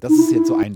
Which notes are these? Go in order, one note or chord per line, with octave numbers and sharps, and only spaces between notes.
D#4
E4